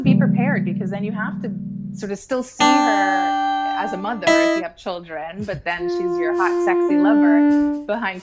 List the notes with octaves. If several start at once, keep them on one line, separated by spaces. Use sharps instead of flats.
C#3 E3 F3 G3 A#3
D4 G5
E4 D#5
F4
D4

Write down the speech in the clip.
be prepared because then you have to sort of still see her as a mother if you have children, but then she's your hot, sexy lover behind